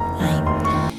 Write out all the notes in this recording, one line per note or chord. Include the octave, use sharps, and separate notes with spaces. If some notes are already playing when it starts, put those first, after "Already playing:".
Already playing: F1 A#5
D#2 D#3
F1 C6
C#6
D#3